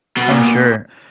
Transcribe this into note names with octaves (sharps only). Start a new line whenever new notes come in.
B2
A#2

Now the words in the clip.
I'm sure.